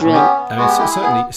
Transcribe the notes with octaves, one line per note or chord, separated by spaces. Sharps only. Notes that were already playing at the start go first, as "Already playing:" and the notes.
Already playing: C#4
B3 G4
B3
G#3 F#4
G4
E4 G4
G#4
B3 G#4